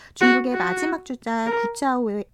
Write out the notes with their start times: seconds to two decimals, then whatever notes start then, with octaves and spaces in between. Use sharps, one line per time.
0.21 F#4
0.53 F#4
1.47 A#4